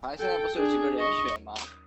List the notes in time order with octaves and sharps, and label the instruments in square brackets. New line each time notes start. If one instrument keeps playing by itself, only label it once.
[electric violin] A4 G5
D4 G#4
D#5 C#6